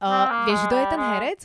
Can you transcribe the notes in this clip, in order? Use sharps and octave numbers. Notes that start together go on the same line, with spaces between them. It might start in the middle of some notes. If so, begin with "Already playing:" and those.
C4
A#3
G#3
G3
G#3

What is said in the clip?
Uh, vieš, kto je ten herec?